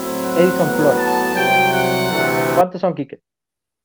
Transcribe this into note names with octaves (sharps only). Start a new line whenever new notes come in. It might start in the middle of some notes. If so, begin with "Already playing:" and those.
Already playing: A2 F#3 C4 E4
F#5
A2 F#3 B3
A5
C2 C3 F#3 G5
F#5
D2 C3 E3 A3